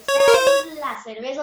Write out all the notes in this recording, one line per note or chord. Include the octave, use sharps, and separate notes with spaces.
C#5
C#5
A#4
C5
C#5